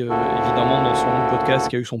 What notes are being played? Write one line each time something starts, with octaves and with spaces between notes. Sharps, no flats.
D2 A#2 C#3 E4 F#4 A4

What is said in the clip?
euh, évidemment dans son podcast qui a eu son